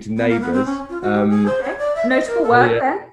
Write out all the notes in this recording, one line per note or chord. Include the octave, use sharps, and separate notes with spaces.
B3
A#3
B3
C4
C#4
F4
F#4
G4
G#4
C5
C#5
D5
E5
D#5
A#4
A4
A4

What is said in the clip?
to Neighbours. Um, okay, notable work yeah. then.